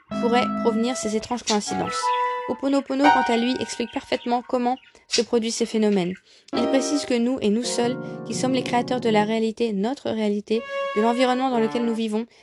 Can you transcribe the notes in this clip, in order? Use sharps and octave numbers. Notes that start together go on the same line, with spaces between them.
G#3 C4 E5
C3 C#4 F#5
A4 B4 E6
B4 A5 B5
F#5 G5 A#5
C#4 E4 F4 G4 A#4 D#5
F#3 A3 F#4 A#4 C5 F5
C#3 E3 A#3 D4
F#4 D5
B2 D3 F3 G3 B3 F#4
A3 C#4 F#4
E3 G3 D#4 G#4
C#5
D3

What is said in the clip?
pourraient provenir ces étranges coïncidences. Oponopono, quant à lui, explique parfaitement comment se produisent ces phénomènes. Il précise que nous et nous seuls, qui sommes les créateurs de la réalité, notre réalité, de l'environnement dans lequel nous vivons,